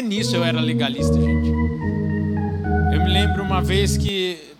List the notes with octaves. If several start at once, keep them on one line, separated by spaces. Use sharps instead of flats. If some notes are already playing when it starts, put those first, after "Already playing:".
B2 A#3 B4
D#2 D#3 A#3 C#5
B5
B5
F#2 D#3 G#3 A#5
A#5
G#5
E2 D#3 G#3 F#5
D#2 C#3 G#3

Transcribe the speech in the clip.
nisso eu era legalista, gente. Eu me lembro uma vez que